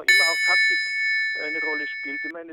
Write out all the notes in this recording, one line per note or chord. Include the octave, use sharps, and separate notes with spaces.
A6 C#7